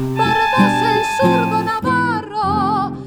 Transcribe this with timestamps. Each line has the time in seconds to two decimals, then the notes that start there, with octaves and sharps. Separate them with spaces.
0.17 G#5 A5